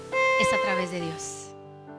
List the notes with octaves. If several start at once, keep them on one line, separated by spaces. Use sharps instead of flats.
C5